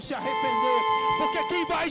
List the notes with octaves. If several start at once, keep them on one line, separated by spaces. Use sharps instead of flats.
A4 C6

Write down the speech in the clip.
se arrepender. Porque quem vai